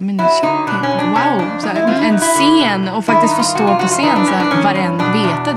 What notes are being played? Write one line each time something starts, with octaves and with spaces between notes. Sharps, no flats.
F#3 E4
D3 D#4
B2 D4
C#4
E2
D4
C3 C#4
F2 D4
F3 D#4
E4
D3 F4
E4
F#3 D#4
E4
D3
B2
E2
D#3 E4
D#4
G2
F4
C3 F#4
F4
F2 F#4
F4
E3 D#4
D4
G2 C#4
D4
D#3 C#4
G2
B2 D4
E2